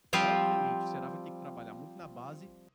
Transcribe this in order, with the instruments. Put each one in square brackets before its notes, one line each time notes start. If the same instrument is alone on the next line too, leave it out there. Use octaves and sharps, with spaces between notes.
[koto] F3 G3 C4 F4 G4